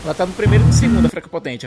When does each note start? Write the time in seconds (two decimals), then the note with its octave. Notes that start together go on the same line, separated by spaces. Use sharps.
0.45 D#2 A#2 D3 D#3
0.82 D2 A#3